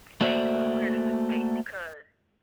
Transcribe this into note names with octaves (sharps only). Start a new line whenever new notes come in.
A3 A#3 F#4 C5 D5 E5